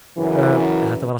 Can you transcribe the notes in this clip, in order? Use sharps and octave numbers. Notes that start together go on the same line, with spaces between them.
F#2 C#3 E3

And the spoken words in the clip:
Uh, þetta var